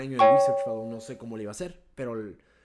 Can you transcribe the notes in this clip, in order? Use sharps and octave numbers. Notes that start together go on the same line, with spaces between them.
C#5 G5 C#6